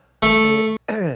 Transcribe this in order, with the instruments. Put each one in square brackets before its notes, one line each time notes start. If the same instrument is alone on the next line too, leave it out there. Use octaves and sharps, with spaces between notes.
[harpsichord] A3